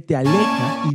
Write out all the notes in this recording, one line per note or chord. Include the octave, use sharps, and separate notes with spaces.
A2 A#3 C#4 D5 G#5 A5 C#6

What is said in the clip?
te aleja y